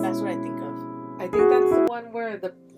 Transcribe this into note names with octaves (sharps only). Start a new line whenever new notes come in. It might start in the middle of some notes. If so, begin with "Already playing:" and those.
Already playing: B2 G#3 C#4 E4
G#4
F#4
E4